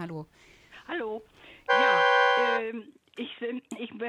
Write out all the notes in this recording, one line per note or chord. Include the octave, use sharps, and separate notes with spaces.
B4 C#5 G5 C6 G6